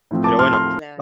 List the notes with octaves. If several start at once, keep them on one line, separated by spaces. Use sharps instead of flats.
A2 F3 C4
A5 D6
C6 F6
C6 F6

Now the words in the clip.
Pero bueno, Claro.